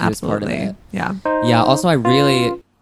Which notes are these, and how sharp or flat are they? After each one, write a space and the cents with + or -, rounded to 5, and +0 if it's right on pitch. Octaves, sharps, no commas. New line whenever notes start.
D#4 +0 C5 +5
C#4 +10 F4 +0 B4 +0